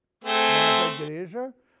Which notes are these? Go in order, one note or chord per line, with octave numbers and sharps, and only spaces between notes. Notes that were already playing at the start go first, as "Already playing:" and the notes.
A3 C4 G#4